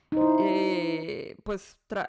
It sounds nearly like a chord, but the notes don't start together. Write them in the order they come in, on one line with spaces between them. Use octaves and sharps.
D#4 C5 E4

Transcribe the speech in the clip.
eh, pues